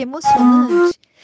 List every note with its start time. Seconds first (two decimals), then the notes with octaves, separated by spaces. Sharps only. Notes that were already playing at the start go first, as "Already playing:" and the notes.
0.24 G#5
0.38 B3
0.69 F4